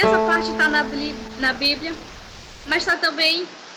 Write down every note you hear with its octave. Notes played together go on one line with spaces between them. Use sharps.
A3 E5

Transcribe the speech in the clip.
essa parte está na, na Bíblia, mas está também